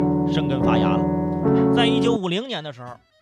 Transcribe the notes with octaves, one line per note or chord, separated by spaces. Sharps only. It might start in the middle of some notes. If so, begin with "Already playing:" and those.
Already playing: E2 D3 F#3
E2 D3 F#3
C#3 F#3 A3 C#4